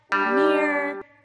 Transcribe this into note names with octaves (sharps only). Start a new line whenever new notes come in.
G3 D4 G4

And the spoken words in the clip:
near